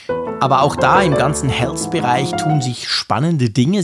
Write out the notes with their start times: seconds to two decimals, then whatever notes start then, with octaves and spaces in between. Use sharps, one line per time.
0.09 E2 B4
0.26 A3 A4
0.44 F#3
0.61 E2
0.78 D2 C5
0.95 D2 B4
1.12 A3 D5
1.29 D2
1.47 A3
1.63 E3
1.81 G#2
1.99 G#2
2.15 F3
2.33 G#2 F5
2.49 G#2 F#5